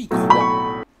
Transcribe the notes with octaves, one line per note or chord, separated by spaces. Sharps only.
B1 A2 F#3 A3
B5
C#6